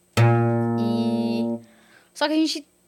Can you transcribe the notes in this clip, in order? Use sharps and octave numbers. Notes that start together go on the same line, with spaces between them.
A#2